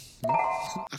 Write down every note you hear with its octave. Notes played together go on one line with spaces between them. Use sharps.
E5 F#5 A5 A#5 C6